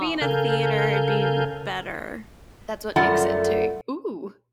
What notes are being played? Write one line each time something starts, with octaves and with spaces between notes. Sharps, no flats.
C#3 A4 A#4 F5 G#5 G6
F#2 G3 A3 F4 F#5